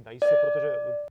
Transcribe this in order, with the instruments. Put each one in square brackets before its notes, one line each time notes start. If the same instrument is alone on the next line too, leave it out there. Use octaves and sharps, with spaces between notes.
[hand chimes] D5